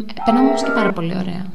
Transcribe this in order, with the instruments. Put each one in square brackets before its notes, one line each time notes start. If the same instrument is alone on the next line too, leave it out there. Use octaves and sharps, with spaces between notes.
[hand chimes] F#5 G5 A5 A#5 E6
A#3 G#4 A#4
A#4 B4 E5
C#4 G4 D#5 F6
C6 F#6 B6 C#7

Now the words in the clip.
περνάμε όμως και πάρα πολύ ωραία.